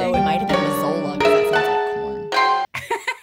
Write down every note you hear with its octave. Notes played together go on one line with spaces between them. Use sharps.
F3 G3 G5
F#3 G3 D4 A#4 C#5
G#4 A#4 E5
F#5 A5
F#3 G5 C6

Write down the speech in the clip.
Oh, it might have been Mazola because that sounds like corn.